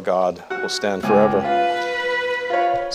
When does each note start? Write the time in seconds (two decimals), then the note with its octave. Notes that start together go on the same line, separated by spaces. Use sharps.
0.50 F#4 F#5
1.03 C#2 G#5 D6
1.44 F4 B4
2.50 F4 C#5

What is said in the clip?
God will stand forever. As